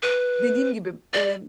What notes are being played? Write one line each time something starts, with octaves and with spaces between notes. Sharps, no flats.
B4
D5